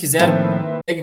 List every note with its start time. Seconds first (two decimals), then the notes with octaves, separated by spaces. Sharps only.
0.19 A2 D#3 F3 A#3 C4 B4 E5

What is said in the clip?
quiser tag